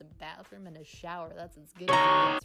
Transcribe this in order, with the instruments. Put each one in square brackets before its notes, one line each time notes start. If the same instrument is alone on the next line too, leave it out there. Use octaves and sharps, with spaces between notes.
[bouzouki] D3 A#5 [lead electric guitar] D#4 C#5 [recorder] C#6